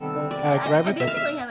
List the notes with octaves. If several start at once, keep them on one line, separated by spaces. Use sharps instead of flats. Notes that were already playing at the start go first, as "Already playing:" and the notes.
Already playing: C3 D#3 G3 B3 A4
D5
D#5
E5
F5
E5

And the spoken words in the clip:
uh, I, uh, grab I it. That's- basically have